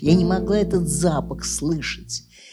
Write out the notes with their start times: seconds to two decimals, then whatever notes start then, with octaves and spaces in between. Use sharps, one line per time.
0.06 A#1 F3 A3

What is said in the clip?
Я не могла этот запах слышать.